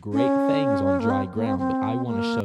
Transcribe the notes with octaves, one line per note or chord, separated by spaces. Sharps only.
C#4
A#3
C4
A#3
C4
C4
A#3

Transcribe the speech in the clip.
great things on dry ground, but I want to show